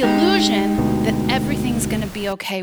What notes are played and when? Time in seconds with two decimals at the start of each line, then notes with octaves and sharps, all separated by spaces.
0.03 G#3 D#4 G4
0.79 D2 B2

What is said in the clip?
illusion that everything's gonna be okay